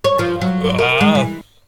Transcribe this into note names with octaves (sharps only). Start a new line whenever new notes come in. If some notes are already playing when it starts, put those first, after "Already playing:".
C#5
F3
F#3
A#4
G#3
E3